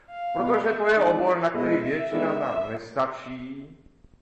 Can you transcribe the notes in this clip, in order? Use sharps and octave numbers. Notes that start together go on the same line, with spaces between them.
F5
B2 G3 B3
E5
D#3 G#3 C4 D#4 D5
B2 G#3 B3 E4 D#5
E5
D#3 G#3 B3 D4 E5
E5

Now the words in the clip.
Protože to je obor, na který většina z nás nestačí,